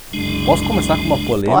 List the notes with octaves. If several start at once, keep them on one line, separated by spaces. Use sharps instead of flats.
F#1 C2 G#3 D4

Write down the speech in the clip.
Posso começar com uma polêmica?